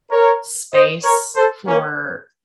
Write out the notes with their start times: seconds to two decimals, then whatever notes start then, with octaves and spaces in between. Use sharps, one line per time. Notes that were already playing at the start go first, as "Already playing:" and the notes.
0.11 A#4 C#5
0.73 C5 D#5
1.04 A#4 C#5
1.35 A4 C5
1.67 A#3 C#4